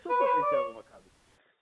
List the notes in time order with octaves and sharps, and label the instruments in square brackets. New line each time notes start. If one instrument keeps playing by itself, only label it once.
[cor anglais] B4
C#5
B4
D5
C#5